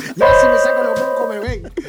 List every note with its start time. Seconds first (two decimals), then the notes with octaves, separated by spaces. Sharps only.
0.21 C5 C#5 D#5 B5 C6